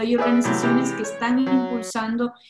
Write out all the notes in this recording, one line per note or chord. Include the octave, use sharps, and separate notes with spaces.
G#4 B4 D5 E5
A2 C3 E3 F#3
C3 E3 G#3 G4
C#5
F#3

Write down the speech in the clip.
hay organizaciones que están impulsando